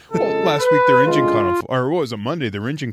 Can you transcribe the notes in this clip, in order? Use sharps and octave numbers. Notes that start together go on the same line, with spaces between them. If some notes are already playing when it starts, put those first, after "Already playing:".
F2 C#3 G#3 A4
B4
D2 C#3 G#3 F4